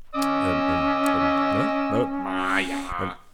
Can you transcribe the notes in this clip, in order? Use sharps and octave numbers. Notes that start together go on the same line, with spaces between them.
C#4 D#5 D6 E6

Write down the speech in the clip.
ähm, ähm, ähm, ne? ne? Maja.